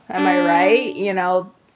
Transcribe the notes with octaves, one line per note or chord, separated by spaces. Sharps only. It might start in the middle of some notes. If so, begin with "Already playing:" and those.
D4